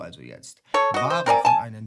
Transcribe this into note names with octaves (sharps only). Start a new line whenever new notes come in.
A4 C#5
F#4 D#5
C5
C4 A#4 D5 G#5
G#5 A5